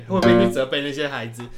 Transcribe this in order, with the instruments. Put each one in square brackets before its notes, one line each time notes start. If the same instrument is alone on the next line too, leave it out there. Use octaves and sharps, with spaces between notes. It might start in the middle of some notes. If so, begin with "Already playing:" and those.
[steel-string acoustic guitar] A#2